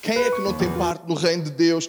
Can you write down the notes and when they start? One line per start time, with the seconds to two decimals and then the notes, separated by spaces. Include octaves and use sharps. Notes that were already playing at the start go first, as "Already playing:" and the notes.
0.16 B4
0.32 C#6
0.46 D#2
0.60 E2
0.75 F4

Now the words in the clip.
Quem é que não tem parte no reino de Deus?